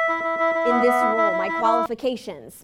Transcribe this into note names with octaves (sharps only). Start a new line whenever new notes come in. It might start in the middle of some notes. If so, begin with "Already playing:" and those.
Already playing: E5
E4
E4
E4
E4
B3
B3
E4
E4
E4
E4
E4